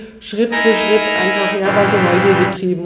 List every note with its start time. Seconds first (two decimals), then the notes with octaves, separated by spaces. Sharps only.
0.51 D#4 E4 A#4 D#5 G#5 A#5
1.63 G2 A#2 C#3 E3 G3 F4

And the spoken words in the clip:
Schritt für Schritt einfach, ja, war so Neugier getrieben.